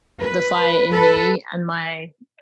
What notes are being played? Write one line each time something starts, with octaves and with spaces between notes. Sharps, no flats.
B4
A4 B4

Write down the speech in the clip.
the fire in me and my